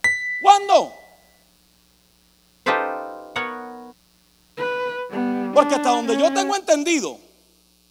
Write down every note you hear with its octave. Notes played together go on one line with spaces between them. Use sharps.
B6
D#4 F4 G4 A4 B4 C5
B3 A#4 C#5 F#5
B4
G3 B3
D4
C#4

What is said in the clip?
¿Cuándo? Porque hasta donde yo tengo entendido,